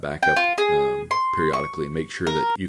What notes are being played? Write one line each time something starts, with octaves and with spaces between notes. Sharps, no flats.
G5
F4
G#4
C6
C#6
A#4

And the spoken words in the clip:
backup um, periodically and make sure that you